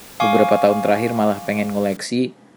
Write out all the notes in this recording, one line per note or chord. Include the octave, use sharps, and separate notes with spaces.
F5 G#5 C#6 D6